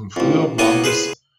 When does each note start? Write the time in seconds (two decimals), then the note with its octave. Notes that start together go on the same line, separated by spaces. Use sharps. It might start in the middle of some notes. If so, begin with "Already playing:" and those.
0.16 A1 F2
0.58 A2 A#3 B3 C#5 G#5
0.84 G#4 B4 C5